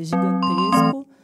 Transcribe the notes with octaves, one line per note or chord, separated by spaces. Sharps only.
F#3 C4
C6
C6
E3 A3 C4 C6